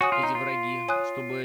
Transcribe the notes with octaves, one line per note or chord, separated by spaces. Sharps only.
F#4 C#5 G#5 D#6 F#6
F4
D#4
F4
C#5 G#5 D#6 F#6